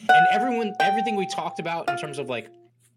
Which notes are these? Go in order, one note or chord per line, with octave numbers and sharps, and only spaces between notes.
F#5
G5
F4